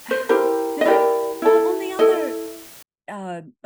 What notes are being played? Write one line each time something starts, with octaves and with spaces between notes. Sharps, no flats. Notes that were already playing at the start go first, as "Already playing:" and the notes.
C5
E4 G4 A#4 C5
D#5
E4 G4 A#4 D5
E4 A4
E4 A4 D#5